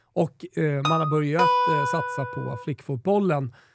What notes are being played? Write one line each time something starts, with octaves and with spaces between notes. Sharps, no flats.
D#6
B4